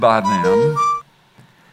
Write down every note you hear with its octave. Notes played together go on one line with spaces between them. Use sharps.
B5
A#4
D6